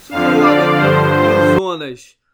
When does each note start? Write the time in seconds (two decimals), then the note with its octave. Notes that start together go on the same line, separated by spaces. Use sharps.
0.11 F2 D3 F3 F5
0.45 D5
0.78 G2 D3 F3 C5
1.12 C5